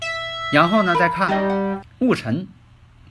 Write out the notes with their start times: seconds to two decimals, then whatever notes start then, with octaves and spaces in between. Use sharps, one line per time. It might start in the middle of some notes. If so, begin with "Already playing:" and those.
0.02 E5
0.95 A#4 B5
1.28 G3 C#4 D#4 D#5
1.50 F#5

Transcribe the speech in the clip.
然后呢再看戊辰